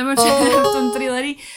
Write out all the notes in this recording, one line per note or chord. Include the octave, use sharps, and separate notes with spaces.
A#3
C#4
B3
C#5
G#4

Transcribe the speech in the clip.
namočená v tom thrilleri,